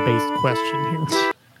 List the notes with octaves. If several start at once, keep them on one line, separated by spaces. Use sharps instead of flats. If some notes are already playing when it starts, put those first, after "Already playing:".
Already playing: D4 A4 B5
E4 A4
E4 G4 B4